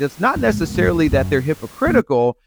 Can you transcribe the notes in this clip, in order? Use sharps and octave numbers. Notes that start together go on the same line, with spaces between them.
F#2
G#2
F#2
G#2
F#2
F2
F#2
A#2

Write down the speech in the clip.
It's not necessarily that they're hypocritical.